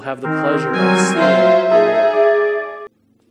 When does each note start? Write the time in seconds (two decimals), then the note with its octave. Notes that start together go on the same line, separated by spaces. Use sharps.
0.24 D#3 C4 A#4
0.73 F#3 G3 G#5
1.16 F#3 F4 C5 E5
1.71 D#4 G#4 A4
2.12 D5